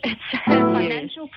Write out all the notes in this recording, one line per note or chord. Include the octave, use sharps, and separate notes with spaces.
A2 F#3 B3 E4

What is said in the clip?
It's a financial yes.